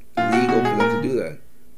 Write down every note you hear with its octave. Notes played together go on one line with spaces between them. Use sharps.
A#2 F4
A#2 F#4
B2 F#4
G#3 G#4
A#2 A#4